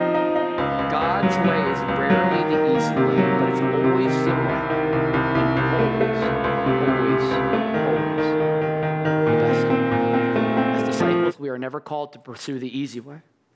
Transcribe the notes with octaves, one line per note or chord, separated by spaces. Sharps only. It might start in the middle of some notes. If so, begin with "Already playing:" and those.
Already playing: F3 C4 D#4
D#4
D#4
C#2
C#2
C#2
F#3
F#3
C#2
C#2
F#3
D#3
D#3
A#3
C3
F#3
C3
C3
C3
D#3
C2
C2
D#3
C2
C2
C2
C2
A3
A3
C#2
C#2
C3
C3
C3
C#2
A3
D#3
D#3
D#3
D#3
D#3
D#3
D#3
A#2
C4
C4
A#2
C4
A3
C4
A3
F3